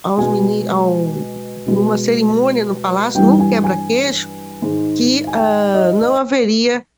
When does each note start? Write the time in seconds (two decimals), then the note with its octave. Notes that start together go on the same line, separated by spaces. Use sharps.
0.18 B2 G#3 G#5
1.66 B2 G#3
3.15 G2 E3 G3 G5
3.40 G#5
3.64 G#5
4.62 G#2 D#3 G#3
5.27 G#5
5.37 G5
5.74 D#5
6.01 D#5